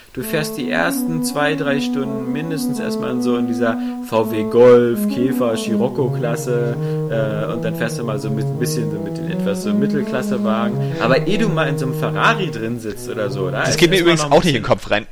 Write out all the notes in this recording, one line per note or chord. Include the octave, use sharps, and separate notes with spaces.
A3
B3
C#4
B3
B3
C#4
B3
A3
B3
C#4
B3
A3
B3
A3
G#3
C#4
C#4
B3
A3
G#3
B2
C#3
D#3
C#3
D#3
C#3
D#3
E3
E3
D#3
C#3
C#3
C#3
D#3
E3
F#3
G#3
A3
G#3
G#3
G#3
C#3
E3
D#3
E3
D#3
B2
C#3
D#3